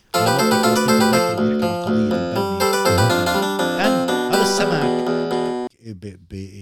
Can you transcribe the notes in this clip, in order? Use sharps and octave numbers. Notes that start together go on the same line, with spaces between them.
F3 F4 A4
G4 B4
D2 A4 C5
G4 B4
D2 F4 A4
B4 D5
D2 A4 C5
G4 B4
F3 A4 C5
D2
F3
D2
F2
G3
G3 A4 C5
B4 D5
F2 A4 C5
G4 B4
F2 D4 F4
D4 F4
G3
D4
F2 D4
F2 C4
B2 D4
G3 G4 B4
E2
B2
E2
B2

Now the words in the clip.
على موقع فلسطين في الذاكرة بيحكي عن قضية البني أها. وعن هذا. الآن هذا السمك ب ب